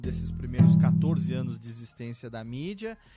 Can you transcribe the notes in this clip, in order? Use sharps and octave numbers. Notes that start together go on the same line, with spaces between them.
E1
G#2 B2 E3 G3